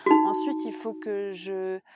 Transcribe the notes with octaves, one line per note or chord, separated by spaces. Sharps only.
D#4 F#4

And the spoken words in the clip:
Ensuite, il faut que je